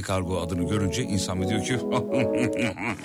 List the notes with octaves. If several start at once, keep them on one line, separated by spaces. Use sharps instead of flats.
E3 A3 C#4
C#3 F#3 A3
B2 F#3 A3 C#4
D#3 F#3 B3 F#4
G#3 B3 E4
G#3 D#4 F#4 A4 C#5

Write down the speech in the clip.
kargo adını görünce insan diyor ki